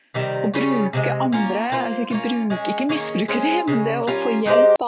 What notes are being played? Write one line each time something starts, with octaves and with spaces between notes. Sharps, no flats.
C3 D#3 G3
C#3 G3 C#4 F4
C3 F3 G#3
A#3 C#4 F4 A#4
A#3 F4 C5
A#3 C#4 F4
G#3 C#4 G#4
D#3 A#3 C#4 G#4
G#3 C#4 G#4 C5
C#3 G#3 C#4
G3 C#4 F4 A#4
G#3 D#4 G4 C5